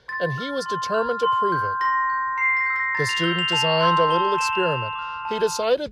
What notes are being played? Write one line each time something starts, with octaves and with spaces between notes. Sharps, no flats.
C6 A6
F6
C6
F6
C6
G6
C6 A#6
G6
A#5 C7
A#6
E6 G6
A#6
A#5 A6
F7
E6 G6 G7
F7
A5 F7
C6 E6 G6
A5 G7
C6 E6 G6 E7
F7
A5
D6 F6
A5